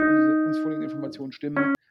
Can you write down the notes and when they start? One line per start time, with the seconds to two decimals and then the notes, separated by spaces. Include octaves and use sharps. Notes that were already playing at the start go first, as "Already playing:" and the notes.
Already playing: D#4
1.57 C#4